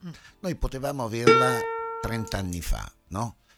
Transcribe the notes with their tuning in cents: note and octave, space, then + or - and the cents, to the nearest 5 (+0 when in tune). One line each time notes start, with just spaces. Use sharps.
A#4 -40